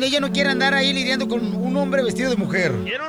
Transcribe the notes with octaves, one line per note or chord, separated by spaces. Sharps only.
F#3 A3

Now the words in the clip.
ella no quiere andar ahí lidiando con un hombre vestido de mujer. Quiero